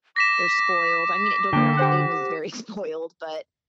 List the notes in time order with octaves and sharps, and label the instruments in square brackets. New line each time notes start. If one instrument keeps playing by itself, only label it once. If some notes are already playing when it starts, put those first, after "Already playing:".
[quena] D6 [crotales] A#6 B6 E7
[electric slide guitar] D3 G5 [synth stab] A#3 D4
[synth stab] G4 C5 F#5